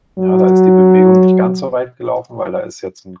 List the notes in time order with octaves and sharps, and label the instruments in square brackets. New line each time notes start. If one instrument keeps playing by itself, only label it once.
[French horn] F#3